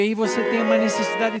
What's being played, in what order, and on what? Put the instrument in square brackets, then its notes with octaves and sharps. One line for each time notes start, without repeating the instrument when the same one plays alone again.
[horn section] G#3 B3 D#4 [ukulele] F#4
[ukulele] G#4
B4
[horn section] G#3 C#4 G#4 [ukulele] D#5
[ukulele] C#5
D#5
[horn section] F3 G#3 D#4 A#4